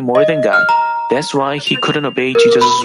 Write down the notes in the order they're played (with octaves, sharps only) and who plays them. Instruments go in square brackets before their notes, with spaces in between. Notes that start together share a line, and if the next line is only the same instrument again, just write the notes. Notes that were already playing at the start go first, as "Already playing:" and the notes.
[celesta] D#5
F6
A#5
F7
A#4
B5